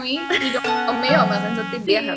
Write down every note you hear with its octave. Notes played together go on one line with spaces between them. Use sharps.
C#4
B3 A4 F#5 A5
E3 F#3